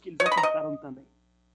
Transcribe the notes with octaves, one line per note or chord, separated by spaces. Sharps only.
C#5
D#5
B5
A#5
D#5